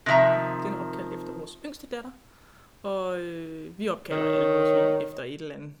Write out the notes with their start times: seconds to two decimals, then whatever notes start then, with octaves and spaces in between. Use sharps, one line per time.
0.06 C3 D#3 F3 E5 A#5
4.11 D#3 C#5